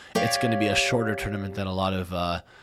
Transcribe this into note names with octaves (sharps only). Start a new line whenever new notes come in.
G4 C#5 D5 F5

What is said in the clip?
it's going to be a shorter tournament than a lot of uh, a